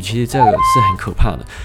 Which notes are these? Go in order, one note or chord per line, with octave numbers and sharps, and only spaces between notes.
G5
A5
F#5
D#5
C6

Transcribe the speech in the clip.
其实这个是很可怕的。